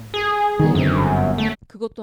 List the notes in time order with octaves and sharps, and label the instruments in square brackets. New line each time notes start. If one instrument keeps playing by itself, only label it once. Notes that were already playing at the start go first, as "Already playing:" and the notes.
[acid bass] G#4
[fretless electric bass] D#3 B3
[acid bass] F#2 [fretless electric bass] D3 C4
[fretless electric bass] G1
[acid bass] A3